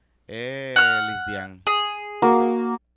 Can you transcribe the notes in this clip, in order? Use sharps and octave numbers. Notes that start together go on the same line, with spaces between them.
F#5 F6
G#4
A#3 F#4